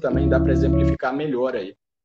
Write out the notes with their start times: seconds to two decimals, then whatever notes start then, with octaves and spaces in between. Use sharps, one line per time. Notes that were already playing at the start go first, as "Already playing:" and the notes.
0.11 D2 C#3 F3 C#4 E4
0.73 C#5